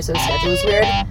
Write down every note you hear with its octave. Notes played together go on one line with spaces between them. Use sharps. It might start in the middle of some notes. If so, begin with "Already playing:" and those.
D#2 C3
E5 B5
C#5
C5 D5
G2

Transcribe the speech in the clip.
so his schedule was weird.